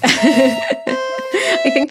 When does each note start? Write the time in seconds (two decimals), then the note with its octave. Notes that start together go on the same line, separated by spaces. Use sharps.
0.18 E5 A#5
0.88 C5
1.43 E5